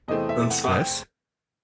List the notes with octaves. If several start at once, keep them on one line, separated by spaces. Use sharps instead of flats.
E2 C3 E3 A3 C4 D#5
E5
F#5
F#5
G5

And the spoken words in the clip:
und zwar. Was?